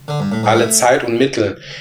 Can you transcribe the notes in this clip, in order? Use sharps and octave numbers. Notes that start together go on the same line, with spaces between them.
D3
G2
A2
G#2
A3